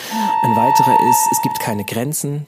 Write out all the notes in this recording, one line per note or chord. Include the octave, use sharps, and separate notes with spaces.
A5 A#5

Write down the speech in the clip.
Ja. Ein weiterer ist, es gibt keine Grenzen.